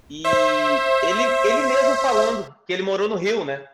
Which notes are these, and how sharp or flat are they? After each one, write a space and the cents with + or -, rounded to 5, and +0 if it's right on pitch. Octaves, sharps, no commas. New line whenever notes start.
C5 +30 E5 +0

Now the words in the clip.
E ele, ele mesmo falando que ele morou no Rio, né?